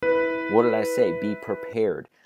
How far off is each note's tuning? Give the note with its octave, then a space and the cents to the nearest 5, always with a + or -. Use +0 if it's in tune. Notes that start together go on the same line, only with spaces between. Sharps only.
E4 -10 B4 +0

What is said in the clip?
What did I say? Be prepared.